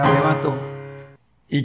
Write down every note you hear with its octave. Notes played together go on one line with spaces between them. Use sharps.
C#2 G#2 C#3 G#3 G5 C6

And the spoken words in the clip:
arrebato y